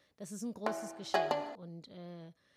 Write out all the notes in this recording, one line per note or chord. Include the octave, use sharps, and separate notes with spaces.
E3
E4 F#4 G#4
D4